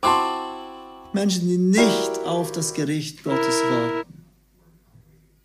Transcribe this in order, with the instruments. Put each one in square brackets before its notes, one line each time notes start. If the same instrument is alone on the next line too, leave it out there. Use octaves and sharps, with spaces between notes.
[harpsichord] C4 E4 F#4 [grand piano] A5 C6 D6
[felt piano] E4 F#4 G4 A#4 D5
[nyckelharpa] E4 A#4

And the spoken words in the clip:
Menschen, die nicht auf das Gericht Gottes warten.